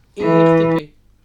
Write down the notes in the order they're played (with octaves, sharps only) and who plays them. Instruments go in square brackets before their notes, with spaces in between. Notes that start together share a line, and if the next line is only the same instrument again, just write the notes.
[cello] E3